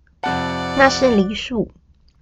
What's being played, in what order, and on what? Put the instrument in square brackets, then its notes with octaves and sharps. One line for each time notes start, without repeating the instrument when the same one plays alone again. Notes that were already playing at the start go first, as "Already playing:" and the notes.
[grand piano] F2 C3 A5 [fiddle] D5 [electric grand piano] F#5 F#6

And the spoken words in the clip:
那是梨树。